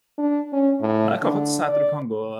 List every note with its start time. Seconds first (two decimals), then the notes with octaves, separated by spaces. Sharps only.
0.18 D4
0.52 C#4
0.82 A2
1.22 D3
1.68 D5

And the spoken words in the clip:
Jeg kan faktisk si at du kan gå